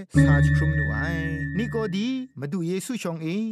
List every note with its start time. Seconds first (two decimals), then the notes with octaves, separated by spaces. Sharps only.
0.14 D#2 D3 C#4 A6 A#6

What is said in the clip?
ซาจครุมนูไอนี่ก็ดีมาดูเยซูชองเอ